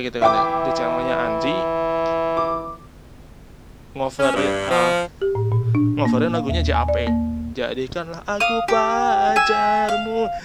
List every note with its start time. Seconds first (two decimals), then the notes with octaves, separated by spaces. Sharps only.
0.22 E3 E5 G5 D6
2.37 D6
4.19 C#4
4.36 G2
4.70 F3
5.22 G4
5.35 A2
5.52 A#2
5.75 D4
6.05 A#3
6.35 F5
6.49 D#2
6.74 G#5
6.88 D5
7.07 A#3
8.40 F5 D#6
8.68 G4
9.36 E5 G#5
9.89 F5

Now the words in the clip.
gitu kan ya di channelnya Anji ngoverin uh, ngoverin lagunya JAP Jadikanlah aku pacarmu